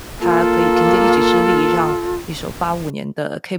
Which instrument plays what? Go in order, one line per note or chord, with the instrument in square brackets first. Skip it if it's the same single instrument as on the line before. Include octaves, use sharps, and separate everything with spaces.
[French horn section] A#3 [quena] F4 [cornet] A4